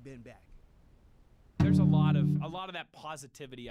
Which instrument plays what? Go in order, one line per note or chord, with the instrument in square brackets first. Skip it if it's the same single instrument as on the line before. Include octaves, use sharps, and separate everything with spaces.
[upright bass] F#2 D3